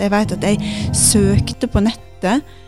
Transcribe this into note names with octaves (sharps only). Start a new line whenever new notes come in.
G#2 D#3
G#2 D#3
F3
G#3
F2 C#3 B3
B3
F2 C#3 A#3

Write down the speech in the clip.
Jeg vet at jeg søkte på nettet